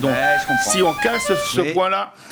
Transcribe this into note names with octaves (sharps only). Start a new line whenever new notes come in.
D5
G5
G5
D#5
D6
G#5
C6
D5
D6